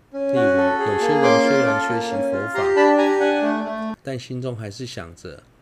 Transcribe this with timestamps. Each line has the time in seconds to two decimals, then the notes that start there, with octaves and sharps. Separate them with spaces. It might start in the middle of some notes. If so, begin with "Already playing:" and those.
0.13 C#4
0.36 F#4
0.58 A4
0.79 G#4
1.01 A#3
1.23 C#4 C6 D6
1.44 F4
1.67 A4
1.89 A#3
2.10 C#4
2.32 F4
2.54 G4 A#5 C6
2.76 D4 A5 B5
2.98 G4 G#5 A#5
3.20 D4 F#5 G#5
3.42 A3
3.64 A3